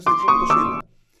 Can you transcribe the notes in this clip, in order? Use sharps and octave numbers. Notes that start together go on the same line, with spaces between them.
C6 D6
C#6 D#6
D6 E6